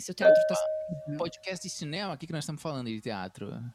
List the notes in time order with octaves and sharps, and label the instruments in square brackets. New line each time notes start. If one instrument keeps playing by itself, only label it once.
[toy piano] C#5 D#5